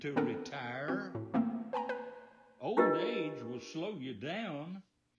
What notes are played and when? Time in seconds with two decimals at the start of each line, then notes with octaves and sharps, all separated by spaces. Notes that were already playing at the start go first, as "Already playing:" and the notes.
0.16 D#3 B3 C4 D4 A4 A#4
0.88 E3 C4 F#4
1.15 A2
1.34 E3 A3 A#3 C4
1.73 B4 G5 G#5 A#5
1.89 B4
2.77 D4 F4 G4 A#4 B4 D#5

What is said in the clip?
to retire. Old age will slow you down,